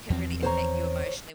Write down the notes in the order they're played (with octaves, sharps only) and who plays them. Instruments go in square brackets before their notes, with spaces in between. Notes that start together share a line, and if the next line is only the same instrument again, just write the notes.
[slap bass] E2 F3 C4
[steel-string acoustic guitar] C5 C#5 A#5